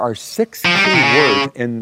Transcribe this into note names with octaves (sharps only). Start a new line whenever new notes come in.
F3
G3
D#4
C3
C#3